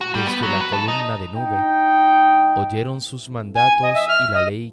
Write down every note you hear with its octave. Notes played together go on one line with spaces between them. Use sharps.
F#4
G3
B3
F#3
B4
A4
D#4
D#4 G5
G#5
D#5
E5
F6
D#5